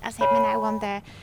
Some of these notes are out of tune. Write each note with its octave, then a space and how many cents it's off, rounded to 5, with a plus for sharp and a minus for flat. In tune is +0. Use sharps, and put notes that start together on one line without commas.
C#5 +0 G#5 -15 B5 -15